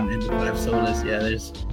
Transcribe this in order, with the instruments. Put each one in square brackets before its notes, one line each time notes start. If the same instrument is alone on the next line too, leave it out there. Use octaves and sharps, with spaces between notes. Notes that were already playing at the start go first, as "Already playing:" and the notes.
Already playing: [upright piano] B4
F3 A3
A#2 F4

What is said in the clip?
and, and the five solas. Yeah, there's